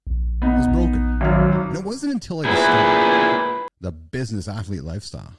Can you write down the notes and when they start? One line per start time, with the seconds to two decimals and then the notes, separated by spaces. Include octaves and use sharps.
0.07 A#1
0.42 B3 D#4
0.67 A#1
1.21 G#1 F#2 F6
2.45 A#2 E4 G#4 B4